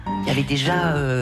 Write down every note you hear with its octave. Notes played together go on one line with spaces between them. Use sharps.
G2 G3 A#5
E2 C#3 F3 G6
F6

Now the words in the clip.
Il y avait déjà